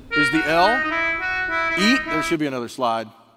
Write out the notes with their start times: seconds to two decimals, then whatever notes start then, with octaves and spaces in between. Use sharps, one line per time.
0.12 A#4
0.34 F#4
0.62 D#4
0.84 D#4
0.91 E4
1.21 F#4
1.49 E4
1.70 E4
1.78 D#4
2.07 E4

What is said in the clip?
is the L. Eat, there should be another slide.